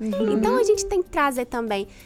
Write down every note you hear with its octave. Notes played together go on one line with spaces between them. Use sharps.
C#5
A4
G#4
A3
G4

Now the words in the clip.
Uhum. Então a gente tem que trazer também